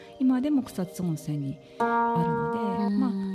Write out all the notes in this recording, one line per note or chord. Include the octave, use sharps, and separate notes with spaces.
A#3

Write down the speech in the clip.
今でも草津温泉にあるので、まあ